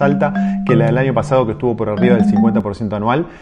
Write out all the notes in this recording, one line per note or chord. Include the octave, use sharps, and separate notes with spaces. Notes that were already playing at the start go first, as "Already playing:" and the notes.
G3
G3
D3
F#3
G3
G#3
A3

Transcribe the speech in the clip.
alta que la del año pasado que estuvo por arriba del 50% anual,